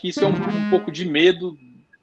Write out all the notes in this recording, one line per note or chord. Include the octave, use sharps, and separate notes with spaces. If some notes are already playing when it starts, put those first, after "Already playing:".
D4
D#3
F3
G3
G#3